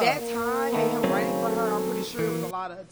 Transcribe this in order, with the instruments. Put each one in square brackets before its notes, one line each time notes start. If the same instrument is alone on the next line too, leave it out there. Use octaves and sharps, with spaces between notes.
[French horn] A#3
[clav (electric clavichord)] D#3 A3 B3
[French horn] C#3 [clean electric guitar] F#3 C4 C#4
[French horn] A4
[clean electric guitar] E3 [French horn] A#3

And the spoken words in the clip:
that time and him writing for her, I'm pretty sure it was a lot of